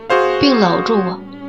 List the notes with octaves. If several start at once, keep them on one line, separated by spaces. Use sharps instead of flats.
F#4 G#4 C5 F5